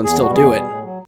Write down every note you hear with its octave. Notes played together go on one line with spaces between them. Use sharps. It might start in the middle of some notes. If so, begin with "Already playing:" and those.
E2 G#4
B2 G3 F#4
E2 G#4
B2 G3
A2
F#3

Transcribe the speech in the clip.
and still do it.